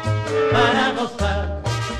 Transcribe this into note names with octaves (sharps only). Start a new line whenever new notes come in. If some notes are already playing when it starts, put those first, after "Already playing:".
D3 C#4 D4 A4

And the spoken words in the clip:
para gozar.